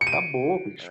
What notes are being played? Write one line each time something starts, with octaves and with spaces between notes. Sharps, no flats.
C#7
D#7
D7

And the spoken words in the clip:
Acabou, bicho.